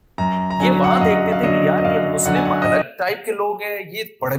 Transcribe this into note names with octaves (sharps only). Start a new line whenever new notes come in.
F#2 A#5
A#5
D3 F#3 G#5
F#5
F5
F#2 D#5
F5
D3 F#3 D#5
D#5
F#2 F5
D3 F#3 F#5
G#5
F#5
D#5